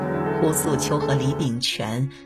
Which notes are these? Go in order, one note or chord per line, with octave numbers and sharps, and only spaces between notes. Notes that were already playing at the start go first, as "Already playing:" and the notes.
Already playing: E1 E2 D3 F#3
E4
A4
E1 D2 D3
A4